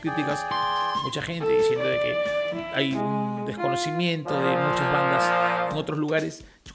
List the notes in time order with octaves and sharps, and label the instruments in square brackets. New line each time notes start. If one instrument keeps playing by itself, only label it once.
[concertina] G#4 D5 G5
[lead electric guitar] C6
[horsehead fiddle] A4
D5
E4
G#3
F4
[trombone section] A#2 F3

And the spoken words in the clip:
críticas, mucha gente diciendo de que hay un desconocimiento de muchas bandas en otros lugares, yo